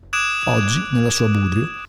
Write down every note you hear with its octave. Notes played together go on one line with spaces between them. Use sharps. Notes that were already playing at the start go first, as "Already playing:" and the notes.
D6 D#6 F#6 G#6 D7 E7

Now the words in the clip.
Oggi, nella sua Budrio,